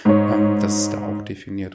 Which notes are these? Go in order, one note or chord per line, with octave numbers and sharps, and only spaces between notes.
G#2 C#5